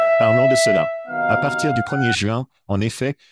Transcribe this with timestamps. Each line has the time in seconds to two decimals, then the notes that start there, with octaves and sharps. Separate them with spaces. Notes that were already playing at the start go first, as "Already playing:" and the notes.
Already playing: E5
1.07 C3 D#3 F#3 B3 D#4 F5
1.85 F#5